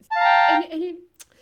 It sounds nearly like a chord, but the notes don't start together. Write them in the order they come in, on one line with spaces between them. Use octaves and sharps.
A5 F5 A#5 G5